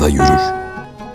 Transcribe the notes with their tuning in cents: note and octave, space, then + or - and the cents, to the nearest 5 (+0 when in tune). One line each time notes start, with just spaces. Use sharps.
F#4 +25